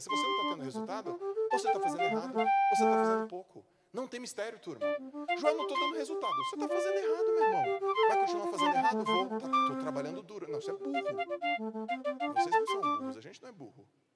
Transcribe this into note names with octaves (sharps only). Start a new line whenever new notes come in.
D4 C6
G4
D4
C4
A3
C4
F4
G4
A4
G4 A5
A4
G5
G4
G5
D4
G4 F5
A3
C4
A3
F5
G5
A3
D4 D5
C4
D4
F4 F5
A4 F5
G4 C6
F4 C6
A4
G4
C6
D6
C6
D4
F4 D5
G4
A4
A4
A5
G5
G4 F5
G4
D6
A4 C6
A5
G4 G5
F4
F4
F4
D4 C6
A5
C4 G5
A5
A3
A3 C6
C4
A3
C4
D6
A4
G4
G4
G4 F5
D5
G4
F5
F4 D5
D4 F5
A3
A3
C4 F5
C4 D5
D4 F5
F4 G5
A4 A5
G4 C6
D4 D6
C4